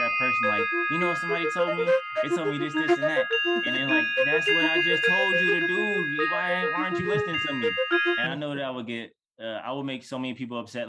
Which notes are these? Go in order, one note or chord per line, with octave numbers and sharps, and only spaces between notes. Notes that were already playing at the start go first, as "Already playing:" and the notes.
Already playing: D#6 C7 D#7
C5 G#6 D#7
A#4
F4
F4 F6 C7 D#7
G#4
A#4
C5 F6 G#6 F7
D#5
A#4
C5
D#5 D#6 G#6 F7
F4
G#4
F4
D#4 G#6 F7
F4
D#5
C5
A#4 G#6 F7
F4
D#4 G#6 D#7
C5
A#4
G#4 G#6 C7 F7
D#4
F4
A#4
A#4 G#6 D#7
C5
C5
G#4
F4 G#6 F7
F4
G#4
A#4 D#6 A#6 F7
D#5
C5
A#4
D#4 G#6 F7
F4
G#4
D#6 G#6 C7 F7
A#4
C5
F4 F6 G#6 D#7
F4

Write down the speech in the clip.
that person like, you know, what somebody told me. They told me this, this, and that and then like that's what I just told you to do. Why why aren't you listening to me? And I know that I would get uh, I would make so many people upset